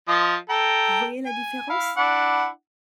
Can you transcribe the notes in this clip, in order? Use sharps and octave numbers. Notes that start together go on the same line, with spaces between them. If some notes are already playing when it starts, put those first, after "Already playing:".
F3 F4 D#5
A4 G5 A#5
G#5
E4 F5
D4 E4 F#5